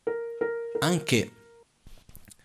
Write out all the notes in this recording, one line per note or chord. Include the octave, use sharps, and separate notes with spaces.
A#4
A#4
A#4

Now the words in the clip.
anche